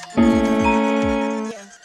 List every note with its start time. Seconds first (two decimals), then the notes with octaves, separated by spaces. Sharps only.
0.17 A3 A#3 C#4 E4
0.64 A#5 D#7